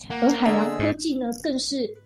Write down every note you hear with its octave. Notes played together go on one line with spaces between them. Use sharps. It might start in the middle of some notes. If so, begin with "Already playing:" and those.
A#3 F#5
D3 G#3 G#4 E6
G#2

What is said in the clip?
而海洋科技呢，更是